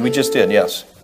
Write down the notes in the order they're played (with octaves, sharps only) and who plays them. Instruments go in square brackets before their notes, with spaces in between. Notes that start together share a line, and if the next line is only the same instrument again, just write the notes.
[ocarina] A4